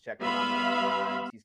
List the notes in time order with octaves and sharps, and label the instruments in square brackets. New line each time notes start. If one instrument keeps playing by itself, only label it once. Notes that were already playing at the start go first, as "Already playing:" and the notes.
[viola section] G3 B3 E5 F5 B5 C6